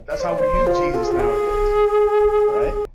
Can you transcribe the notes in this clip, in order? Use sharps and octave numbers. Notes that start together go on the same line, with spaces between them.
D5
C5
D5
C5
F4
A4
G#4
F4
G#4
G#4